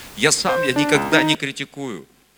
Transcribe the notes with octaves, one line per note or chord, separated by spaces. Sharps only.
C5
E7
D4
C#2
D#4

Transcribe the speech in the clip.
Я сам, я никогда не критикую.